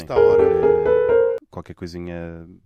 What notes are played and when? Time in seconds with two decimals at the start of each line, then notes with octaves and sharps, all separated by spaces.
0.16 G#4 A#4
0.30 A#4
0.39 G4 A4
0.63 G#4 A#4
0.86 A4 B4
1.09 A#4 C5